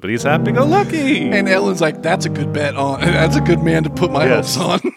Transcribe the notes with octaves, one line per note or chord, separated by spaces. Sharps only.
D2 C3 E3 G3 A#3
C3 E3 G3 B3
G#2 D#3 G3
D2 D3 G3 A#3 C#4
E2 C3 D#3 G3 C4